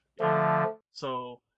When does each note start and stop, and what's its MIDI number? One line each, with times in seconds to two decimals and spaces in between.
0.20 0.64 50
0.20 0.64 53
0.20 0.69 57